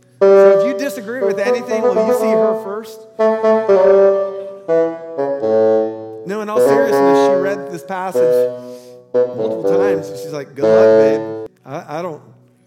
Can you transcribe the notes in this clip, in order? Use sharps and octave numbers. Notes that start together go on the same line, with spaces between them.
G3
G3
B3
A3
B3
A3
B3
A3
A3
A3
G3
F#3
G3
E3
C#3
A2
B2
C#3
C#3
B2
B2
A2
G2
A2